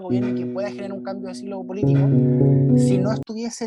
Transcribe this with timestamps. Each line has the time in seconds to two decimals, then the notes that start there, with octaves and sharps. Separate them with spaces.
0.09 B2
1.82 C#3
2.11 B2
2.40 C#3
2.69 B3